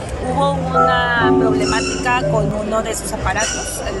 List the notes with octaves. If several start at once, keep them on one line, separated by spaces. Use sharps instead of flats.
E3
B4 E5 F#5 G5 E6 F6
C4 C#4 F#4 F#5 A5 D6
D#3 D5